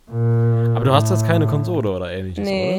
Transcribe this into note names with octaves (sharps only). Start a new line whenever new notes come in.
A#2
A2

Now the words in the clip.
Aber du hast jetzt keine Konsole oder ähnliches, nee, oder?